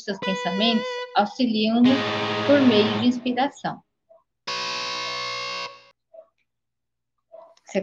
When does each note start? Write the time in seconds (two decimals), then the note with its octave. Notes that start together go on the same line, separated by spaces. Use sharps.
0.23 B4
1.86 A2 G#3
4.48 B4 C#5